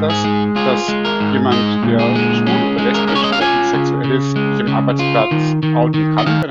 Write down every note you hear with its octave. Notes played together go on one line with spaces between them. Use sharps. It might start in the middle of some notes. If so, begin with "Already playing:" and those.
Already playing: G#2
G#4
G#3
F4 G#4
G#3
A#4
G#2
G#3 D#5
A#2
G#4
G#3
C#4 G#4
G#3
A#4
C#4 A#4
C#5
D#5
F5
F4 G#5
C#3
C#3
G#3
C#3
F4
D#3
D#3
D#3
D#5
D#3 F5